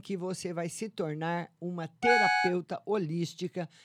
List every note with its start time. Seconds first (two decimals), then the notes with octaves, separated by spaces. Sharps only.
2.03 F#5
2.06 G#5
2.09 F#6